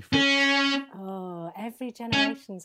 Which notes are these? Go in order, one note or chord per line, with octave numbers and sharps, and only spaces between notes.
C#4
C#4